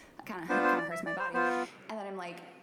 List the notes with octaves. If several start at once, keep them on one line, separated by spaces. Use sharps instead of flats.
B3 D4 F4 C5
C5
D5
E5
D5
C5
B3 F4 C5